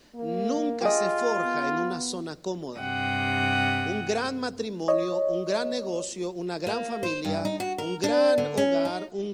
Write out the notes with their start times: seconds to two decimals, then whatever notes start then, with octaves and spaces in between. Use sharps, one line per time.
0.16 A#3
0.81 F4 G4 G#4 D#5
1.44 B3
2.78 G2 C3 F#5 G5 D#6
4.88 C#5 D#5
6.67 A#3
7.03 C5
7.25 G2
7.45 D#4
7.60 F#4
7.78 A#4
8.04 D4
8.38 D3
8.58 C#4
8.85 D#4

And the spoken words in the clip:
nunca se forja en una zona cómoda un gran matrimonio, un gran negocio, una gran familia, un gran hogar, un